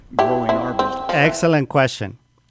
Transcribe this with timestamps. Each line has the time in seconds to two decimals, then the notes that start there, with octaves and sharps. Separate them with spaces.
0.19 E4 G4
0.49 C4 E4
0.79 C4
1.09 F3
1.25 E3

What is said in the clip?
growing our business? Excellent question.